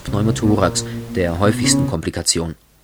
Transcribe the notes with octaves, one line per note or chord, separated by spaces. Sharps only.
C2
A#2
B2
C#3